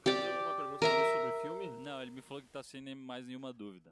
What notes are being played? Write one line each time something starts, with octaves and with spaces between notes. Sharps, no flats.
G4 D5
A#4 E5 A#5